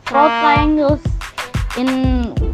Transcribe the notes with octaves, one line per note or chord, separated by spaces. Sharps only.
A#3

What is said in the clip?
four triangles in